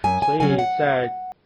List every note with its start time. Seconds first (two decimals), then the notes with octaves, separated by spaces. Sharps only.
0.04 F#2 G#5
0.22 G#5
0.40 C#3 F#3 C#4 G#5
0.59 F#5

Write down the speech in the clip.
所以在